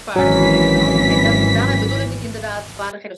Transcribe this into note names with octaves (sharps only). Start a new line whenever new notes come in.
G#1 E3 F#3 C#4 B6